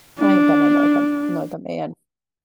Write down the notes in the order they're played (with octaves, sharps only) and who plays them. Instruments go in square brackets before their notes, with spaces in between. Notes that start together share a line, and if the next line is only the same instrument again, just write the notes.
[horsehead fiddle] D4